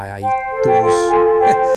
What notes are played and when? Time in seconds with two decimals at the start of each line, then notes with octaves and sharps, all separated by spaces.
0.21 C5 G5
0.51 A4
0.66 G5
0.80 F4
1.09 A4 G#5
1.39 C5 G5